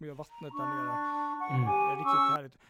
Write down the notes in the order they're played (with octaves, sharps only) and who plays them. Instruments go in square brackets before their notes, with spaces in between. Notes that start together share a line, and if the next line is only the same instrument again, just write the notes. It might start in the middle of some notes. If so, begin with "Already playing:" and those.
[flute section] A#5
D4 C#6
F#5 C#6
G4 G#5 D6
C#4 C#6 E6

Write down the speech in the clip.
med vattnet där nere. Mm. eh, Är riktigt härligt.